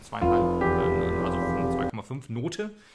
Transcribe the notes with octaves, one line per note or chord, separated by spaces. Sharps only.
F1 F4
F3
E2 G4
C3
F1
F3
E2
C3